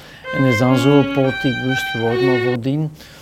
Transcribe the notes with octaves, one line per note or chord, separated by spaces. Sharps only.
C5
C#4
G5
G5
F#4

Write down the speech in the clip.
En is dan zo politiek bewust geworden, maar voordien